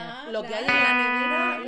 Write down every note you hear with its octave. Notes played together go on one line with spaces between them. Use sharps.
B3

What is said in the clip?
Ah, lo que hay en la nevera, Claro.